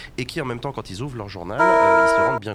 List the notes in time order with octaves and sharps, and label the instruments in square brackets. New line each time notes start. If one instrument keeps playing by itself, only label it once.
[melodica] E4 A#4